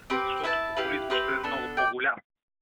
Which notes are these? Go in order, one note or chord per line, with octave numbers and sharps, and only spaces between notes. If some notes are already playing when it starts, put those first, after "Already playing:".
C4 G4 B4
E4 B4 E5 A5
E4 G4 B4 F5
C4 G4 B4
B3 D4 A4
D5 G5